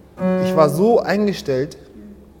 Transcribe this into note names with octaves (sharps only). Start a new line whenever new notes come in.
F#3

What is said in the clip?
ich war so eingestellt,